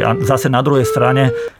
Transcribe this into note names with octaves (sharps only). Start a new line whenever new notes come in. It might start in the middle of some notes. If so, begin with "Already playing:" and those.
Already playing: G4
G4
A4
A#4